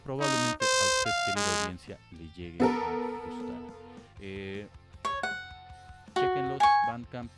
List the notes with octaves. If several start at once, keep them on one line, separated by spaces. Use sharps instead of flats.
D#4
C5
F5
G#3
B3 A4 A#4
C#5
F#5
F#4
G#5 C#6